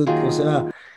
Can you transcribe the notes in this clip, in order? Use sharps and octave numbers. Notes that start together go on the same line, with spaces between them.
D#3 F#3 A#3 F4 G#4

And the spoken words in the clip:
o sea,